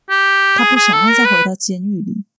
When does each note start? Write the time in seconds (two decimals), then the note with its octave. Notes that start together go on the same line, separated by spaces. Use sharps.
0.10 G4
0.59 G#4
0.76 G#4
0.93 A4
1.09 A#4
1.25 B4